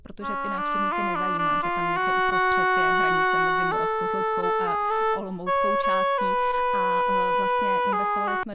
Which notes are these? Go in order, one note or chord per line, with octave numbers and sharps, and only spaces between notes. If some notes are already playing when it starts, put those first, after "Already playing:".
C#4
D4
F4
D4
D4
F4
F#4
F#4
A4
A4
G#4
A4
C#5
C#5
B4
B4
G#4
F#4